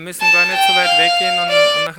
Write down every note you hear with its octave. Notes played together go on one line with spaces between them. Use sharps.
A5
G5
F5
D5